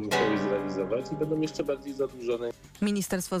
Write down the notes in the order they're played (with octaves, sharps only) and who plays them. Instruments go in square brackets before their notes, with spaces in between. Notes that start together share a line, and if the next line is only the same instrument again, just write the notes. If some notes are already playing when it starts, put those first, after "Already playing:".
[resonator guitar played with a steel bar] C#3 G3 G#3 B3 C#4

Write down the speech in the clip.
musiały zrealizować i będą jeszcze bardziej zadłużone. Ministerstwo